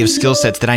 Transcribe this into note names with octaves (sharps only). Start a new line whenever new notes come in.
E4
C#4
D4
C#5
D5